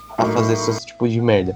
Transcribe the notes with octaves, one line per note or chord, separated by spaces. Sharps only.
A2 F#3 A#3 D#4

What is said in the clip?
a fazer esse tipo de merda.